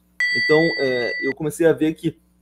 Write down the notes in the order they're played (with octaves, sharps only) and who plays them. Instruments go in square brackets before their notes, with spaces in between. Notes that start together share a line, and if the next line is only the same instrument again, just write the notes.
[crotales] B6